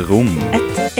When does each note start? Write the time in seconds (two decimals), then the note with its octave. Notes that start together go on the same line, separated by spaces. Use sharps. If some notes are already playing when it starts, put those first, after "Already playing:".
0.19 C4
0.36 A#2 F3 A3 D#4 A#4
0.54 E4 G4 A#4 B4
0.76 F3 F#3 A3 C#4 C5 F5